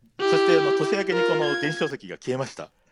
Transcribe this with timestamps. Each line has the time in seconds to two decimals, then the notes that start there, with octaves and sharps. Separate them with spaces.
0.20 E4 G4
1.11 F4 A#4
1.44 G#6